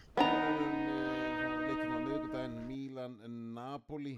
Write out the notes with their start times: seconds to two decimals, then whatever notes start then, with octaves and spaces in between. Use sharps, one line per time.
0.17 B3 D4 D#4 A#5